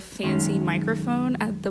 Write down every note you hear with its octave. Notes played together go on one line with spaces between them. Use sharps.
F#2 D#3 G#3 C#4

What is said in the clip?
fancy microphone at the